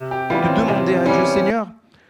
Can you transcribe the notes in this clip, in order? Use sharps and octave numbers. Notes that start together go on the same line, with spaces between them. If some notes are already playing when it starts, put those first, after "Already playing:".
Already playing: C3
G4
E3 G3 B3 F4
C4
C#4
C3 C4
E3 G3 B3 C#4